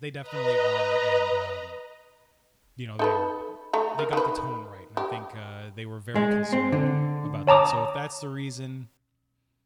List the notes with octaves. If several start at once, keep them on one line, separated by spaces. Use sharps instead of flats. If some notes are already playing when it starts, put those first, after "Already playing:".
B4 D#5 A#5
D#4 A4 B4
A3 A#5
A#4
D#3 B4
G4
G#3
C4
D3
C#5 A5 A#5 D6 D#6